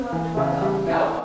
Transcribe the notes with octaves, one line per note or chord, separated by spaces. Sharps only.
E3
C#3
G3
E4